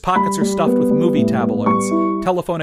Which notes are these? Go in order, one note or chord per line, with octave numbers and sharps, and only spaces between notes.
G3 B5
G3
B3
G3
A2
B3
G3 C#6
E4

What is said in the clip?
pockets are stuffed with movie tabloids, telephone